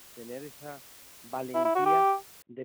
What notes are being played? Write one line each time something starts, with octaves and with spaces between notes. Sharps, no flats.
E4
E4
F#4
G4